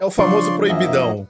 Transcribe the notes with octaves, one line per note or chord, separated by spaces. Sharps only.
C#3 F3 D4 D5 C6 C#6
F#2 A#3 D#5 E5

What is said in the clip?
É o famoso proibidão.